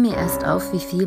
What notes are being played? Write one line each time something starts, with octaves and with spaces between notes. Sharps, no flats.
C2 C#4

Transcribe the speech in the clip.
mir erst auf, wie viel